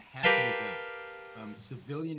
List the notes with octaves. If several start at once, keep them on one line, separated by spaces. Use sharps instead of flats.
G4 A#4 B4 F5 G5 A5